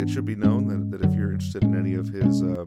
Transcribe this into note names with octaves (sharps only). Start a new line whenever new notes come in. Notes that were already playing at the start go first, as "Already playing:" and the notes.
Already playing: G#2 E3 B3 D4
G#2 G#3 C#4
F#2 D3 F#3
A2 G#3 C#4
B2 G#3 C#4